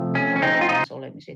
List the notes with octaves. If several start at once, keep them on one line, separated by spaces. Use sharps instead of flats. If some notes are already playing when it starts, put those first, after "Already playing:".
Already playing: C3 F3 A3
C#4
C#4
C4 D#4
F4
D#4